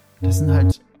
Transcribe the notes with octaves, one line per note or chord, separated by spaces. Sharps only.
F#2
F#2